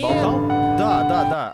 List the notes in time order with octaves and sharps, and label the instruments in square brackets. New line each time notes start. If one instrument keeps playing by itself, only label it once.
[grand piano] A1 G2 D3 F5
F#5
F#5
G5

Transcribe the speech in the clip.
болтал? Да, да, да.